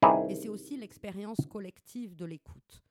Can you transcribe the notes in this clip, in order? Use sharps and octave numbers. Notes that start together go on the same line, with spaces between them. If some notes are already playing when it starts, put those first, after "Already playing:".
C2 G2 D#3 E4 G#4 D5